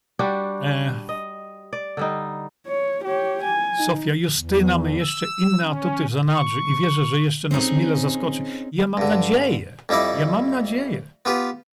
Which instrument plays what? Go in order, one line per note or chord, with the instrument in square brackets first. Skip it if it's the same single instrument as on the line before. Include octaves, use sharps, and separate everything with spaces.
[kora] G3 D4 F#4 G4
D#5
D5
D3 G3 D#4
[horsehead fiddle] C#5
G4 C#5
G#5
D#4
[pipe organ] E2
E6
C#4
[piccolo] C#6
[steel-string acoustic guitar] C4 C#4 D#4 G#4
[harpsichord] G2 D3
F2 G3 D#4 E4 D5
B3 F4 G4 B4